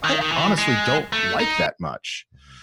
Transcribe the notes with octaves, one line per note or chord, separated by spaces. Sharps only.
D#3
D#3
E3
G#3
A3
D#4